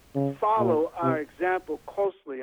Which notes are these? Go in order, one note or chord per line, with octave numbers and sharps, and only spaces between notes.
C#3
A#2
C3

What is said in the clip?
follow our example closely.